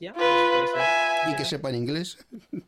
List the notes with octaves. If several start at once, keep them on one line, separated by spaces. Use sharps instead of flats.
F4 B4
E5 G#5